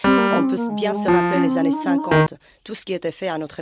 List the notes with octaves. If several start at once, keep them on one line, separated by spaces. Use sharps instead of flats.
G3 C4
A#3
A#3
C#4
C4
A#3
G#3
G3
G#3
F3 F4
F4
C#4
C4
C#4
D#4
C#4
D#4
D#3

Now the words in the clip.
On peut bien se rappeler les années 50, tout ce qui était fait à notre